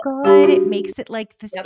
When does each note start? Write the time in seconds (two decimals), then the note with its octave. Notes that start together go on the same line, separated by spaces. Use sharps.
0.24 G3 D4 G4
0.44 F#4